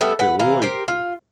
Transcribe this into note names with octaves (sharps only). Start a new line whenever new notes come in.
G3 A3 B3 A4
B4 F#5
E3 F5 A#5
G4 A#4 C5
F4